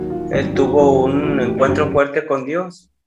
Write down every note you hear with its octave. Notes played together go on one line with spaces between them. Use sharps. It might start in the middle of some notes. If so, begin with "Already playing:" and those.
Already playing: D#2 D#3 F#3 A#3 F#4
F4
G#1 G2 D#3 F#3 G4
F#4
F#2 C#3 E3 F#4
F#4
A#1 A2 E3 A3 F#4
G4
G1 F#2 C#3 G4